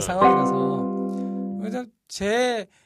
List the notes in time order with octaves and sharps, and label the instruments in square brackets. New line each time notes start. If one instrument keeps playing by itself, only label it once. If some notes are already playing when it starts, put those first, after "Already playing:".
[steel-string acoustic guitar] G3 F4 [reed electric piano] C4 B4 [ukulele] G4 D#5 F#5 [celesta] C6